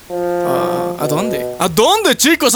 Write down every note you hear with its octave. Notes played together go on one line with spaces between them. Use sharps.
F3
B2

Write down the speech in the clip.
Ah, ¿A dónde? ¿A dónde, chicos?